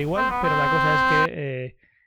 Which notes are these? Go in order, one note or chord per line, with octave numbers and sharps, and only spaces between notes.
C4
B3
C4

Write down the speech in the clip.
igual, pero la cosa es que eh,